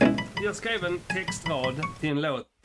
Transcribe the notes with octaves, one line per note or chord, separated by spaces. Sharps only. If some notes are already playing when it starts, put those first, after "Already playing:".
C#2 B2 B3 E4 G#5
B5
B5
G#5
B5
B5
B5
C#6